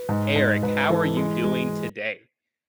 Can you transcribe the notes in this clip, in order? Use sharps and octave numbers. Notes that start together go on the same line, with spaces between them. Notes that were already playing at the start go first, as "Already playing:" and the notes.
Already playing: B4
G#2
G#2
G#2 B4
E3 A4
G#3
G#3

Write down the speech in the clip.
Eric, how are you doing today?